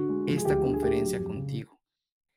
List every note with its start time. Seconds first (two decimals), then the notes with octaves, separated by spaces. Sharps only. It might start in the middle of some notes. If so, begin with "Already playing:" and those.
Already playing: D3 F#4
0.09 G#3
0.28 F3
0.38 G#4
0.45 D2 G4
0.64 D3
0.73 G#4
0.82 A3 G4
1.01 F#3
1.19 F2
1.36 C#3